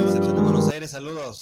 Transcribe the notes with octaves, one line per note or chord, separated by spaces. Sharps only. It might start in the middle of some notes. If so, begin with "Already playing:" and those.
Already playing: G2 F3 G3 A#3
D#3 G#3